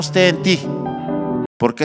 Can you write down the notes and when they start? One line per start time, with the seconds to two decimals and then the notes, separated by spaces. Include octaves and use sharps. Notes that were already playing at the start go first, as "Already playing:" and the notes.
Already playing: D3
0.16 G3 C#4
0.40 C#3
0.63 F#3 B3 D4
0.86 E3 G5
1.08 G3 B3 D4
1.30 B2